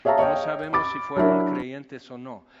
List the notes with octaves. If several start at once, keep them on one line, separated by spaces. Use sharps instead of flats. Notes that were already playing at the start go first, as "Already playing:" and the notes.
G#4 C#5 E5 F5 A5 A#5
C#5 D#5 F5 G5
B5 D6 A6
F#3 D4 E4 A#4